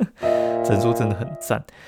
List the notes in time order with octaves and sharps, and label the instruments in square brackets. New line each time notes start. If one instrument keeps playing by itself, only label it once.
[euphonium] A#2 [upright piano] D#5 E5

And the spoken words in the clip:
只能说真的很赞。